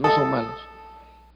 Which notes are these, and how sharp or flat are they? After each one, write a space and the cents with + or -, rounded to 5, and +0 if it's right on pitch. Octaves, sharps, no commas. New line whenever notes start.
A4 +0 D#5 -20 D#6 +0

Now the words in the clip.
no son malos.